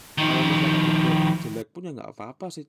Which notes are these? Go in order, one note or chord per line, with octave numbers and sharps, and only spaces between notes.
D#3 F3